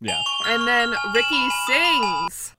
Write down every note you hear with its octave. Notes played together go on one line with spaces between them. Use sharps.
G#5 F7 G7
C#6
F6
C#6
F6
G#5
G#5 E7 F#7
B5
G#5
D#6
B5
G#5